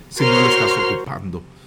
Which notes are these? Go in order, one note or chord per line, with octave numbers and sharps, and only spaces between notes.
F#4 A#4 C5 C#5 C6 F6